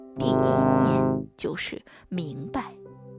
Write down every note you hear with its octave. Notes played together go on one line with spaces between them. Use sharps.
G#1 C3